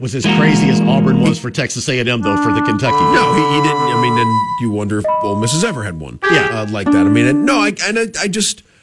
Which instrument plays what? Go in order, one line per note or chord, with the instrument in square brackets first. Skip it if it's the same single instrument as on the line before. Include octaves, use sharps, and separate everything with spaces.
[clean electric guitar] E3 G#3 A#3 F#4 A#4
[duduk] D4
[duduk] D3 [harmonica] B5
[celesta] D#5 B5
[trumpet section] G4 G#4 [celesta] G#6
[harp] D4